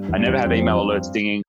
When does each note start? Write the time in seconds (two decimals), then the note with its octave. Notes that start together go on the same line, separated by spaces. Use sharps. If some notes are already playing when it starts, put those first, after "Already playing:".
Already playing: G2
0.08 E2 E3
0.18 G2
0.28 E2 E3
0.46 F2 F3 C4